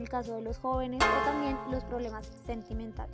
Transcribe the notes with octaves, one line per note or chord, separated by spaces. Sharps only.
A3 F4 G#4 C6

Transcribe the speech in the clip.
el caso de los jóvenes, o también los problemas sentimentales.